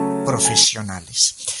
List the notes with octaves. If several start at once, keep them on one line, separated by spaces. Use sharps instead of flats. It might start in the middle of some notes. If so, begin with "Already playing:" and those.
Already playing: C#3 F#3 A3 C#4 A5
G#5